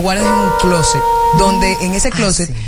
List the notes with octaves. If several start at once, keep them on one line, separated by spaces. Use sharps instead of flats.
A#4 B4 D5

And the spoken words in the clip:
guardes en un closet donde en ese closet